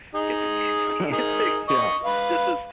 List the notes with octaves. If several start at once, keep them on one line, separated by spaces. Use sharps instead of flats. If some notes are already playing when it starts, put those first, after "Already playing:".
D#4 G#4
D#4 G#4 A#4
D#5 C#6
B4 F5